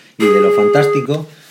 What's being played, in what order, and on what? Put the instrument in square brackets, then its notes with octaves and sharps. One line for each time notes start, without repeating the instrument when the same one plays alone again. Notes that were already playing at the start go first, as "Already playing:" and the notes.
[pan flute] G#4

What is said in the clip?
y de lo fantástico,